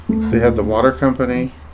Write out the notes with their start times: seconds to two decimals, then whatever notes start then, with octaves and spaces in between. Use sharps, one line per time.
0.09 A3
0.32 A#2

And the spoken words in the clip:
they had the water company.